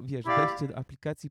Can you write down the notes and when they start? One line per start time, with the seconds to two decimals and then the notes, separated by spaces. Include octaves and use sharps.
0.25 E4 G4 D5 F5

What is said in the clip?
wiesz, wejście do aplikacji,